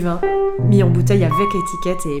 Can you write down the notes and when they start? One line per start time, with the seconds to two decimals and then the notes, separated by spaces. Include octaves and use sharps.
0.23 G4
0.59 B2
1.31 C#6